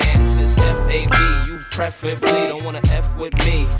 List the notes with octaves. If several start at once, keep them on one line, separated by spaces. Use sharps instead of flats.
A#2
D1 B4
E6 F6 G6 G#6 C7 D7
E4 G4 D#5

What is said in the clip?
It's F A B, you preferably don't wanna F with me.